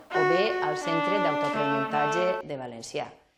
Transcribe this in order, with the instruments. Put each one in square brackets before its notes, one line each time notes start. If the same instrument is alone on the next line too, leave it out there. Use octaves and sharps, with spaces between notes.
[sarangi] F#4
F#4
D4
A3
A3